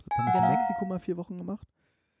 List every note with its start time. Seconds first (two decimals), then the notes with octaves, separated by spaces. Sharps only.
0.11 G#5
0.19 E6
0.27 F#5
0.35 A#5
0.43 F5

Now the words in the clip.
Wir haben das Genau. in Mexiko mal vier Wochen gemacht.